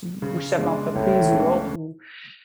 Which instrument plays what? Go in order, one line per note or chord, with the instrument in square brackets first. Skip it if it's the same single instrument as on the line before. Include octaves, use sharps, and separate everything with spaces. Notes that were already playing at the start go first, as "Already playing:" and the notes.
[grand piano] C#3
G#3 D4
[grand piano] C#2 [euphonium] A2
[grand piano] C#3 E3 A3 D4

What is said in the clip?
ou chef d'entreprise ou autre ou